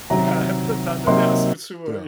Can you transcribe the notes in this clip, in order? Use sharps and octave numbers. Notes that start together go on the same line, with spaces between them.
C3 D#3 F#3 A#5
C3 F#3 A#3 D#4 C6